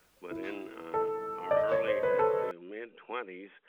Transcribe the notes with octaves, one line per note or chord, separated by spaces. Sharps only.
E4
A4
D5
D#5
C#5
C5
B4
A4